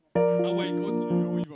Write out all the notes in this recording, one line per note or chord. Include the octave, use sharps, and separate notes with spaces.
F3 A#4 D5
F4
D4
A#3
F3